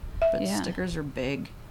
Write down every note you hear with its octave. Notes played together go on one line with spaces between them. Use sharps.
E5